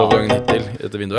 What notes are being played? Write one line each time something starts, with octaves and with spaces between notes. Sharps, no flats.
B2 F#4
B2 D#4
B2 F4